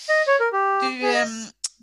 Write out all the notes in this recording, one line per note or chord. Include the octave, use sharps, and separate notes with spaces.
D#5
C#5
A#4
G4
G#4
D#5